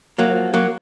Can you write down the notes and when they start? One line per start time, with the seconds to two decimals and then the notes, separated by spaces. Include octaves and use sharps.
0.18 F#3 A#3
0.54 F#3 A#3